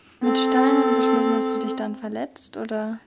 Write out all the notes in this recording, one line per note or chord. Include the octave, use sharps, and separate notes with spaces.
C4 A4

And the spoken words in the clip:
Mit Steinen beschmissen hast du dich dann verletzt oder?